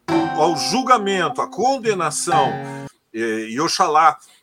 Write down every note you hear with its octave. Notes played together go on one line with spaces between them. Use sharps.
C4 D4 E4 F#4 G5
C#3 A#3 G5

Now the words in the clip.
ao julgamento, à condenação, eh, e oxalá